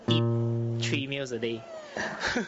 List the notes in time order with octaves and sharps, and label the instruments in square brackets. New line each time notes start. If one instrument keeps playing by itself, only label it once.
[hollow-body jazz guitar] A#2